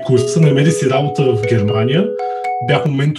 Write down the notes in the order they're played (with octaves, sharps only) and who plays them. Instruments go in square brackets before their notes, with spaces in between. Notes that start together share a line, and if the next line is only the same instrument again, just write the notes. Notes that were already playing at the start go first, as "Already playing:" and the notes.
Already playing: [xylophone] E5
G#4
B4 C#7
G#4
F#5
G#4
B4 C#7
G#4
B4
F#5
F#5 C#7
B4